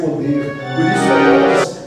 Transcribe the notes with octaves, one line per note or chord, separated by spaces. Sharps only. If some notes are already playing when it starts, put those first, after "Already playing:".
C#5
C3 F#5 A6
C#4 G4 A#4 D#5 F#5 G5
F#4 G#4 B4 D5 E5 F5